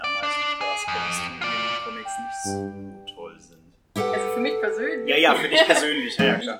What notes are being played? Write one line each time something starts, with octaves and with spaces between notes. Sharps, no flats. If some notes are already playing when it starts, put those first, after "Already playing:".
D5
D4
G#4
F2
F4 D5
G5
G2
E4 G4 A4 B4 F#5
F3 A3 A#3 D#4 G#4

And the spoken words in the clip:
am meisten Spaß, wenn Historien-Comics nicht so toll sind? Also für mich persönlich. Ja, ja, für dich persönlich, ja, ja klar.